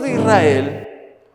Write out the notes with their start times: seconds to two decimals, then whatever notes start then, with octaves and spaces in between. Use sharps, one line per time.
0.07 D#3
0.10 G3
0.13 C3
0.16 G#2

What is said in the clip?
de Israel